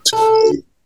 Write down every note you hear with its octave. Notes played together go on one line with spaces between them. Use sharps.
A4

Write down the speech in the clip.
to